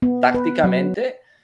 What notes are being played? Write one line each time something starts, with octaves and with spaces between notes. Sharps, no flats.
B3
B4
F#3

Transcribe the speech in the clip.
tácticamente